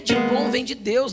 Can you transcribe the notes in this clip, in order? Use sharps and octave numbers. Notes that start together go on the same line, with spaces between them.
G#3 A#3 B3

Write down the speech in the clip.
de bom vem de Deus,